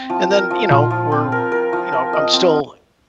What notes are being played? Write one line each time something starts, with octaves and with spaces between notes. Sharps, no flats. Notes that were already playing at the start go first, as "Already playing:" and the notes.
Already playing: C4
F3
A#4
F3
A#2 F4
F3
C4
A#4
A#4
F3
A#4
D#5
C4